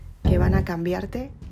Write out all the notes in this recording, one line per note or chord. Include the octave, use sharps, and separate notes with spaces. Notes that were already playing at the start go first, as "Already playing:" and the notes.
F1 C#2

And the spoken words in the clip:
que van a cambiarte